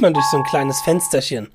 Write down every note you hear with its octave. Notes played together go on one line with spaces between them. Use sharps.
G#5 A5 B5 C#6 G#6